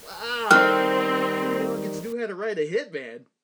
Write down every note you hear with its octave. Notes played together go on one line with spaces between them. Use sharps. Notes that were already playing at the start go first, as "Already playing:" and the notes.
D#3 G3 C4 G5 F6 F#6